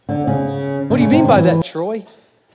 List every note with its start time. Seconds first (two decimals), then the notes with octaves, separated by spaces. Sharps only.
0.09 D3
0.27 C#3
0.90 D3
1.00 C#3
1.12 C3
1.24 D#3
1.36 E3